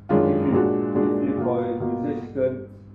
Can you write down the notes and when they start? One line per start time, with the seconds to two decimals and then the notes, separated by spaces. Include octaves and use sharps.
0.09 F#2 D#3 G#3 D4 F4
0.52 A#2 G#3 D4 F#4
0.95 A#2 G#3 D4 F#4
1.38 B2 A#3 F4
1.80 B2 A#3 F4